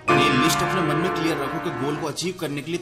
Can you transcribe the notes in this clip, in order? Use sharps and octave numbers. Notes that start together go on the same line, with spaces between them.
C#2 D3 F4 D6 D#7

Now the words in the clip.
और ये लिस्ट अपने मन में क्लियर रखो कि गोल को अचीव करने के लिए